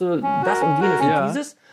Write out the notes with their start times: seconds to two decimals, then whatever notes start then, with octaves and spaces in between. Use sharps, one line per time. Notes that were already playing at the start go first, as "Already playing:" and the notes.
0.23 C#4
0.42 F#4 A#4
0.61 C#4
0.80 F#4 A#4
0.99 C#4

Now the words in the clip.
du das und jenes Ja. und dieses